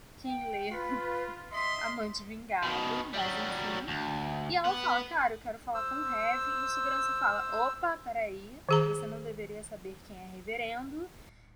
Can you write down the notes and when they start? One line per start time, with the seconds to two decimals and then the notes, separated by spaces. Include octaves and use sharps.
0.24 G5
0.71 F4 B4
1.52 D#5 E5 C6
2.63 B2 D#3
3.14 F#3 G3
3.88 D2
4.64 B3 F#5
5.74 C5 E6
8.69 D#3 G#4 A#5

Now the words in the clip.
quem lê Amante Vingado, mas enfim. E ela fala, cara, eu quero falar com o Heavy. E o segurança fala, opa, peraí, você não deveria saber quem é reverendo.